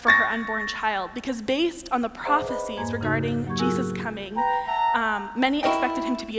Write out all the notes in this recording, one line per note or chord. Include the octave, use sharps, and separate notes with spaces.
C#6 A6 A#6
G#4 C5 D5 E5 F#5 A#5
B4 D#5 B5
F2 G#2 A#3 G#5 A#5 G#6
C#3 D#4 F#4
F#3 A#3 G4 C#6 G#6
F4 F#4 G#4 A#4 G#5 E6
B4 G5 A#5
E5 F#5 A5 A#5
E4 F#4 A#4 D#5 G5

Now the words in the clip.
for her unborn child, because based on the prophecies regarding Jesus coming, um, many expected him to be